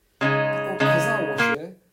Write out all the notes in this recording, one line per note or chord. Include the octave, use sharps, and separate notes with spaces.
C#3 G#3 D#4
C#3 G#3 D#4
A#2 A#3